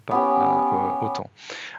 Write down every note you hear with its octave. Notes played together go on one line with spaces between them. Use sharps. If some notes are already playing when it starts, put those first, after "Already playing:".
B3 C#4 G4